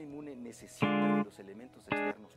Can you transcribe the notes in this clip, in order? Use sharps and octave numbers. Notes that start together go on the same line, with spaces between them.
D3 G#3 D4 F4
G#3 D4 G#4